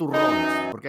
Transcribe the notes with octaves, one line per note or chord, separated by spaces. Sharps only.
F#2 E3 D#4